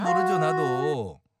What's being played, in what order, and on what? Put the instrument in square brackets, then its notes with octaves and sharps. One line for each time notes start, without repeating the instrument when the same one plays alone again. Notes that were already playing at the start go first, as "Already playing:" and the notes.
[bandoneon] F#4 [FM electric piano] F5 F#5 C6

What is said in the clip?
모르죠, 나도.